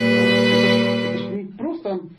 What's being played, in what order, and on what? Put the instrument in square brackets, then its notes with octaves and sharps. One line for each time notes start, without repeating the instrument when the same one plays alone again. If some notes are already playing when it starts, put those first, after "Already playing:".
Already playing: [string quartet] A#2 G3 B4